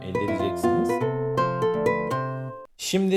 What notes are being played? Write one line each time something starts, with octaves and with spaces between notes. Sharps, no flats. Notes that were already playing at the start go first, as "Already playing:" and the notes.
Already playing: C3
B4
F2 E4
F4
B3 F4
B4
C3 A4
F3 C5
A4
D2
B4
C3 C5